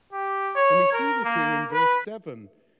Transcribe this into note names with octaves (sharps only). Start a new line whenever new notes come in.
G4
C#5
A#4
A#3
B4